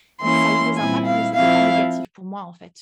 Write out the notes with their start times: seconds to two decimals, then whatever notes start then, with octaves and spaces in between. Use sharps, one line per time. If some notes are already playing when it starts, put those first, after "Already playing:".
0.20 E3 A#3 C#4 E4 C6
0.77 A#2 G3 C4 E4 G#5
1.06 F5
1.35 F3 C4 E4 F5